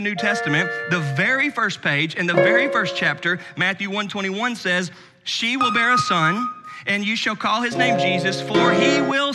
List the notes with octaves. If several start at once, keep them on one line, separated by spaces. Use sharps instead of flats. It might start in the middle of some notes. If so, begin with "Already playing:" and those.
A#4 D5 F5
F4 C#5
D#6
C#3 F3
C#3 F3 G#3 E4 C#6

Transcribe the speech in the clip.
New Testament, the very first page in the very first chapter, Matthew 121 says, She will bear a son, and you shall call his name Jesus, for he will